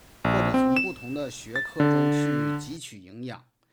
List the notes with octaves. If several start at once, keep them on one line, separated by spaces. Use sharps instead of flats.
A#1
C4
E7
A6
D3